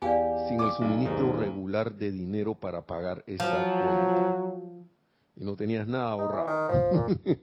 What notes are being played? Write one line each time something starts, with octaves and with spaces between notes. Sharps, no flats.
E2 G4 D5 F5 G#5
D6
B1
D#2 G#2
F3 F#3
D#4
E3
D#3
F3
A#2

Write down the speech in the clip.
sin el suministro regular de dinero para pagar esa cuenta. Y no tenías nada ahorrado,